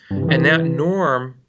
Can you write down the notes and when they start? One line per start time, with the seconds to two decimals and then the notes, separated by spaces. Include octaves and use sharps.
0.11 G2
0.17 C3
0.22 E3
0.28 D#3
0.34 E3